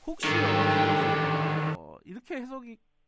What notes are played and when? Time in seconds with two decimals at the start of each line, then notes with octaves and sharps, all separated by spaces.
0.24 G#2 D3 D#3 G3 G5